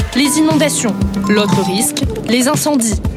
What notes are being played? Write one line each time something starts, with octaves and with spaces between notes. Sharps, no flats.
D4 B5
E3
G3
G3
C6
B5
F3 A5
G5